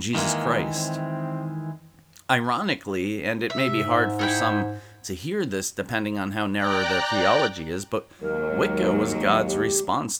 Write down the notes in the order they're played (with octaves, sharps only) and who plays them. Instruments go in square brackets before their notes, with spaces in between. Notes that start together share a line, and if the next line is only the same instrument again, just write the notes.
[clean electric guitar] D#3 E3 G#3 [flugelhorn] A#3
[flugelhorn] C4
[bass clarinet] C3 [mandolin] E5
[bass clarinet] G#2
[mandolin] D#4 E4 G5
[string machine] D5 G5 A#5 F#6
[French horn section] D#2 [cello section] F#3 G#3 [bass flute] A#4
[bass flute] G4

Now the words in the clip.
Jesus Christ. Ironically, and it may be hard for some to hear this depending on how narrow their theology is, but Wicca was God's response